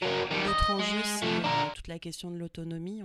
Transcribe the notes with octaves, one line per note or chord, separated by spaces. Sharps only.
F#3 A#3
D#3 G3
D#5
G#3
F3 A3
D4 A#4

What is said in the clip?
L'autre enjeu, c'est euh, toute la question de l'autonomie.